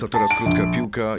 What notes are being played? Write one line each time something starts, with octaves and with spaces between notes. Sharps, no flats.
A5
D7
A#1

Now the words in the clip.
To teraz krótka piłka.